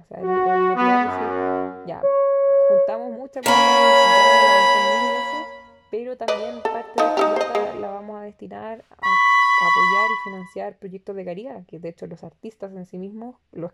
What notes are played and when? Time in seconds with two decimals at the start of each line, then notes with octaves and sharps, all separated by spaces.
0.22 F#4
0.76 B3
1.05 F#2
2.03 C#5
3.46 A#3 C#4 C#5 B5
6.28 B4 D5 D#5
6.65 A4
6.98 F3 D#4
7.17 D#4 E4 G4
7.36 C5 D#5
7.55 G#3
9.03 B5 C#6